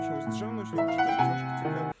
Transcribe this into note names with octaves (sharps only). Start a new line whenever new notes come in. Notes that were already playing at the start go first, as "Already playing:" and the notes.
Already playing: A2 E3 E5 F#5
A2
E3
E5
F5
F#5
G5
C3 F#5 G#5
D#3